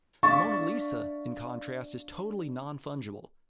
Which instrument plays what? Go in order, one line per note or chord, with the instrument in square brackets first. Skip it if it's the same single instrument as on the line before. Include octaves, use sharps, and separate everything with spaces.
[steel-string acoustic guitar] D4 D5 E5 [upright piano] F5 C#6 A6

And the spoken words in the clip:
The Mona Lisa, in contrast, is totally non fungible.